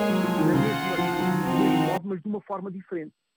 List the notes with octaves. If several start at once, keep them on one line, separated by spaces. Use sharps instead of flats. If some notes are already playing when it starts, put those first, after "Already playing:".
Already playing: G#3 A#3 G#4 C#5 G#5
F#3
F3
D#3
C#3 F4 C5 F#5
F3
F#3
F3 C4 D#4 F#4
D#3
F3